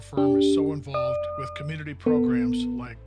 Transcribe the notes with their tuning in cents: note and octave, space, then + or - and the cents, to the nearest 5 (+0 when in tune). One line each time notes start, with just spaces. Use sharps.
D4 -30 G4 +0
D5 +20 D#6 -35
B3 +0 A4 +45